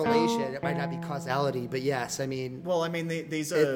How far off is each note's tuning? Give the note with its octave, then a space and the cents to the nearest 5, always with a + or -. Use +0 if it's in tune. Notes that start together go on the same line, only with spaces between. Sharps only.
A#3 -10
E3 +35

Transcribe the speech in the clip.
correlation. It might not be causality, but yes, I mean, Well, I mean, the, these are